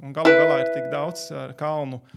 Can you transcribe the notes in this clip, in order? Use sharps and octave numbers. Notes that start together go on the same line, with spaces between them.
E4 B4